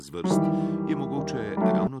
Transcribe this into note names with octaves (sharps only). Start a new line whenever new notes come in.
F#3
D#2 D#3 E3 G3
D#2 D#3
G3
F#3 A3